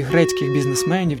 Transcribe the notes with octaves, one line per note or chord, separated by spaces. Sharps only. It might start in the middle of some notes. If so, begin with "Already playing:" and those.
F#4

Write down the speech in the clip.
грецьких бізнесменів,